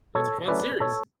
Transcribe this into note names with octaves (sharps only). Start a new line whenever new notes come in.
B2 A4 C#5
F#3 A3 C#4 E4 B4 D5
B2 A4 C#5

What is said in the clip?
That's a Yeah. fun series.